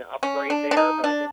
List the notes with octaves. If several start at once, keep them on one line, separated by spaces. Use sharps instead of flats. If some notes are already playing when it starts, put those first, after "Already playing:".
C#4
D4
D4
D#4
D4